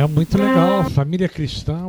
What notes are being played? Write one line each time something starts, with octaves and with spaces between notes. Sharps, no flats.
C4